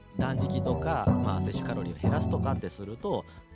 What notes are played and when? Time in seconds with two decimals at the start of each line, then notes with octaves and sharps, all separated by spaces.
0.18 A#1
0.36 G1 F#2 F#3
0.69 D#2 C3
1.06 F#2 B2 D3 B3
1.54 A#1 C3
2.03 F2 A2 C3 F#3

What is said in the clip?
断食とか、まあ、摂取カロリーを減らすとかってすると